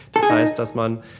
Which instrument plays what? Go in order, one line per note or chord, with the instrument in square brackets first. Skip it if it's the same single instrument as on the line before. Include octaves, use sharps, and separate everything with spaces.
[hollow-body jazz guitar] A4
G#4
D#4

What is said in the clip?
Das heißt, dass man